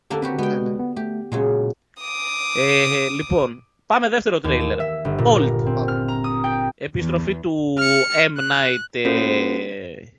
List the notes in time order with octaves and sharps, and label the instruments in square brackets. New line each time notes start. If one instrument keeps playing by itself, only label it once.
[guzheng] D3 A#3 D4 [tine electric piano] G4 A4
[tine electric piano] C4 [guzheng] F#4 G4 B4
[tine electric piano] G#3 F#4 [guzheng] B3 G5
[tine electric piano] B3
[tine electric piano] A3 [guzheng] G4
[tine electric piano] A#2 [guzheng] C#3 F#3 G#3
[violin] D6 D#6
[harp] D#2
E7
E5
G1
A#2
A#4
C4
F6
A#5
D#6
G5
[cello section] E2
[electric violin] F6 C#7
F#6
[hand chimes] A#3 C#4 F4 F#4 A4 C5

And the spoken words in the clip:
Ναι, ναι. Ε, λοιπόν, πάμε δεύτερο τρέιλερ. Old. Πάμε. Επιστροφή του M. Night ε,